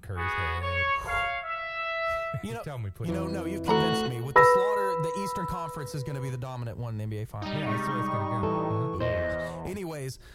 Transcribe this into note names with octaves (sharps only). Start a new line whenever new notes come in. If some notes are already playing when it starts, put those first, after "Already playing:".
B3 F#4 G#4
C#5
C#5 F5
E5
F2 E3
D2 F#4 A4 A#5 B5 F#6
B4 B5 E6 A#6
G3 D#4
C3 G#3 C#6
A2 E3 A4
E2 C5 D#5